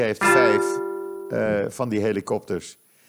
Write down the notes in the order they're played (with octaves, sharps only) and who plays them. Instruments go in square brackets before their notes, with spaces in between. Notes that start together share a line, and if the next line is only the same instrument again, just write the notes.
[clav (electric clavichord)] G3 F4 A5